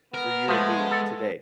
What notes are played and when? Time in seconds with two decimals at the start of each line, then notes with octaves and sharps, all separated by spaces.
0.14 B3 A#4
0.48 F3 G#3 A3
0.91 A4